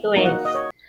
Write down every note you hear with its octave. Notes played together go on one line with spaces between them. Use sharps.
A#3 D#4 F#4 A#5
F#5
D#5
C#5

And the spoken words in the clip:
doenças,